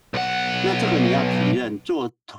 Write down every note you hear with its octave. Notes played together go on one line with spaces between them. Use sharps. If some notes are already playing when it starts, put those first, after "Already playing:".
B1 F#5